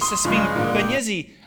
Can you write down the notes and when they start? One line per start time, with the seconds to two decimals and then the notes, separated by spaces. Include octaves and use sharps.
0.01 C6 D#6
0.25 G2 C#3 F3 G#3
0.56 A#2 D3 A#3
0.74 G4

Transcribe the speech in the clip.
se svým penězí,